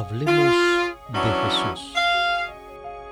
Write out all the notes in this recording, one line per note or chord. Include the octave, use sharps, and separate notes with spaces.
F4
E3 F#3 C#4 D4 E4
F5